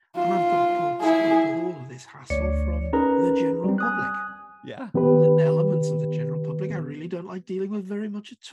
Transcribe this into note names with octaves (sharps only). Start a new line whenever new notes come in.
F4
E4 G#4
D2 C#5 D5 C#7
C#4 D#4 G#4 A#4 B4 A#5
G3 C4
G#5 D#6 F#6
D#3 B3 G4 B4